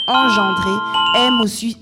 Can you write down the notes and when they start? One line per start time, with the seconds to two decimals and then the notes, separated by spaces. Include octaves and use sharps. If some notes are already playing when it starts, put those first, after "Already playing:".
Already playing: G7
0.14 A5 C6 F6
0.94 A5 C6 F6 F#7
1.06 F7
1.17 F#7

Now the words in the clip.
engendré aime aussi,